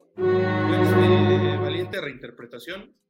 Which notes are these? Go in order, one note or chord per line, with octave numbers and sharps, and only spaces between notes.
G#2 D#3 F#3 F#4